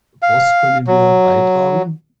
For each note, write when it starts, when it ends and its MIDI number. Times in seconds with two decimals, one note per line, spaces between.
0.22 0.78 77
0.87 1.82 54